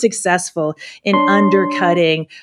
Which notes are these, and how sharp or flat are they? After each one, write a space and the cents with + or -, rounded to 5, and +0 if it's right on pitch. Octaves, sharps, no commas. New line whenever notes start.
D4 +0 C#5 +0 C6 +0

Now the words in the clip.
successful in undercutting